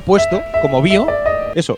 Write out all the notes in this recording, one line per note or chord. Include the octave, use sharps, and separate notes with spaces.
E5
E5
E5
D5
D#5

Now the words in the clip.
puesto como bio, eso,